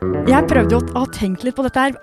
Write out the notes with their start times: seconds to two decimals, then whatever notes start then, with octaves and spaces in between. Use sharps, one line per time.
0.02 F#2
0.14 D3
0.26 F2
0.38 E3
0.49 E2